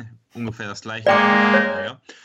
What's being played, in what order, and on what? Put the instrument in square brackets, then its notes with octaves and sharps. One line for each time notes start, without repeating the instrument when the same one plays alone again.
[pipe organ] G#3 A#3 [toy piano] D5 G5 D6
[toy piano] C#5